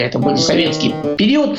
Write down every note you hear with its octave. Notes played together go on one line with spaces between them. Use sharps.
G3
E3
F3
D#3
D#3
D3